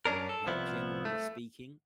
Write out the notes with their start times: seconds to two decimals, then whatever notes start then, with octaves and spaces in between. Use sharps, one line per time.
0.05 F#2 C#4 D4 A#4
0.29 A4
0.47 C2 F3 B3 E4
1.05 A3